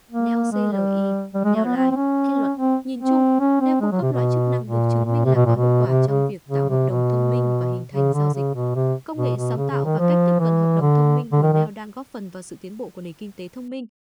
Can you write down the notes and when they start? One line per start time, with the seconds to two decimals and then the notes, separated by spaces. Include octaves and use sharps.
0.11 A#3
0.52 G#3
0.72 G3
1.34 G3
1.45 G#3
1.55 A3
1.65 B3
1.76 C4
1.91 C4
1.96 C#4
2.58 C4
2.99 C4
3.40 C#4
3.61 C4
3.81 G#3
3.92 F#3
4.02 C3
4.12 B2
4.64 A#2
5.05 A#2
5.25 C3
5.35 B2
5.46 A#2
5.56 B2
5.87 C3
6.08 C#3
6.48 C#3
6.69 C3
6.90 B2
7.93 C#3
8.13 D3
8.34 C#3
8.54 B2
8.75 C3
9.16 B2
9.37 B2
9.57 C#3
9.71 C#3
9.85 D#3
9.98 F3
10.39 E3
10.81 D3
11.32 D3
11.42 D#3
11.53 D#3